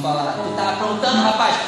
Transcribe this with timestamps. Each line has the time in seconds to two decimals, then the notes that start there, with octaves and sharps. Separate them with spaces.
0.13 E4
0.36 G#2 G#5 B5
0.58 F#5 A5
0.84 A2
1.12 A3 E4 F#4 G5